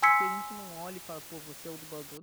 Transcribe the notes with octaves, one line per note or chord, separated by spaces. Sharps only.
G#5 C6 E6 G#6 B6 C#7